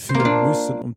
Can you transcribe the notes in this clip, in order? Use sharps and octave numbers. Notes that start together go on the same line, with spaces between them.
C5
A#3
F4
D4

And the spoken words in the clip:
führen müssen, um